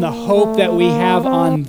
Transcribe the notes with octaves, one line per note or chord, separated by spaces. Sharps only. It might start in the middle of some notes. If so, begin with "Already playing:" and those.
Already playing: A#3
A3
A#3
C4